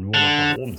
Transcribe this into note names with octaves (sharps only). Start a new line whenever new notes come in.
D3